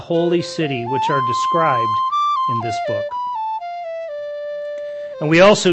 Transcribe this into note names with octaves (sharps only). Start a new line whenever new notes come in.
B4
C5
F5
A5
C6
D6
C6
F5
D5
B5
A5
F5
E5
D5
D5
C5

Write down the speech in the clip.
holy city, which are described in this book. And we also